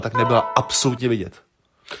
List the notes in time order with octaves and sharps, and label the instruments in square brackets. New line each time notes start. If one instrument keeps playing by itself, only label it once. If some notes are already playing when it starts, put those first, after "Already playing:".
[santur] B4
E5
A#5
A4
B5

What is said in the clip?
tak nebyla absolutně vidět.